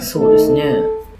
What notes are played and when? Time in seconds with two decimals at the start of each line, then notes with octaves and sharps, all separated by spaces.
0.16 D#3 A3 D#4 A4
0.46 A4